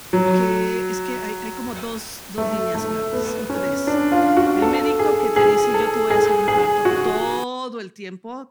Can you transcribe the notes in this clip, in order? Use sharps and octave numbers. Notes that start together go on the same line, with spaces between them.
F#3
A3
A3
B3
C#4
D4
F4
F#4
A4
G#4
G#4
A4
G#4
G#4
F#4